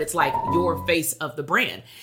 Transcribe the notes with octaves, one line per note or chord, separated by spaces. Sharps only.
A5
A#5
F#2 B5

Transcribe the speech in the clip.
it's like your face of the brand.